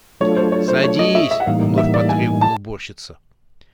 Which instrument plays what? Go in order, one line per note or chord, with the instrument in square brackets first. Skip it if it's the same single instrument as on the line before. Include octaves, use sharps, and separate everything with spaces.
[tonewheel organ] F#3 A3 D4 F4 A4 [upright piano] C#5
[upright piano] C5
C#5
C5
C#5
D#5
E5
E5
F#5
[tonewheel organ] A2 E3 G3 A#3 D#4 [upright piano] F5
[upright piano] E5
D5
G#5
A5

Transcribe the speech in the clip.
«Садись!»— вновь потребовала уборщица.